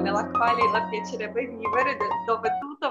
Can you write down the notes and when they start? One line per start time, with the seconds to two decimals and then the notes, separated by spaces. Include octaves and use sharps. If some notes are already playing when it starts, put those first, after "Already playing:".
Already playing: F#2 F3 C4 D#4
0.35 D#6
0.47 C#6
0.61 C6
0.75 A#5
1.65 C6
1.73 C#6
1.81 C6
2.00 C6
2.11 A#5
2.45 F#5